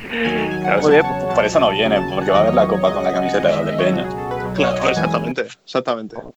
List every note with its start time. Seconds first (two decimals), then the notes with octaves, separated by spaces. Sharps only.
0.24 D#2 D#3 F#3 G#5
0.38 G#5
0.51 G#5
0.64 F#5
0.77 E2 C#3 F#3 F#5
0.91 A5
1.04 C#5
1.29 C#2 B2 F#3 A5
1.82 D#2 C#3 F#3
1.96 A5
2.08 G#5
2.21 F#5
2.34 E2 D#3 F#3 D#5
2.47 C#5
2.60 D#5
2.74 C#5
2.87 C#2 C#3 F#3 D#5
3.00 F#5
3.14 G#5
3.26 F#5
3.39 F#2 D#3 G#3 D#5
3.52 E5
3.66 D#5
3.78 C#5
3.91 C#2 B2 F#3 F#4
4.04 G#4
4.18 A4
4.31 B4
4.45 B1 B2 F#3
4.57 C#5
4.71 D#5
4.83 F#5
4.96 F#2 E3 G#3 G#5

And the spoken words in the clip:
Claro, Muy bien, pues. por eso no viene, porque va a haber la copa con la camiseta de Valdepeñas. Claro, exactamente, exactamente.